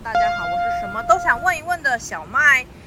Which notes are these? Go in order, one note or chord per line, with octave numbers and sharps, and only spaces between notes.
F5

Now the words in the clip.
大家好，我是什么都想问一问的小麦，